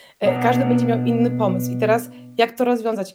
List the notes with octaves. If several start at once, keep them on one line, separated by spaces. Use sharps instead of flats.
B2 D4 F#5 A#5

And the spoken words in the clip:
E, każdy będzie miał inny pomysł. I teraz jak to rozwiązać?